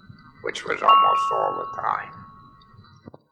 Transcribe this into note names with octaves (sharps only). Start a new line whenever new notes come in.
C#6 E6 F7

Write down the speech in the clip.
which was almost all the time.